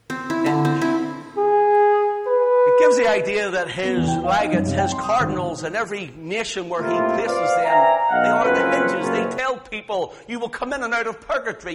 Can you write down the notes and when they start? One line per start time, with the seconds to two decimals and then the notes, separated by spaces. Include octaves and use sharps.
0.10 C4
0.30 E4
0.46 D3
0.65 C4
0.82 E4
1.38 G#4
2.27 B4
3.70 G7
3.83 B3
3.96 E2
4.08 G5
4.24 F5
4.40 D#4
4.53 F#2
4.66 C3
4.79 G5
4.92 C6
5.04 D#6
5.20 G#1
6.78 A2 C3 A#3 E4 F4
7.27 B4 C5 D5 F5
7.65 E5 G5 G#5 A#5
8.10 B1 D#5 F5 F#5
8.42 F#1 F3 A#3 C4 C#4 B4
9.00 F#1 F#2 F#3 C#4 F4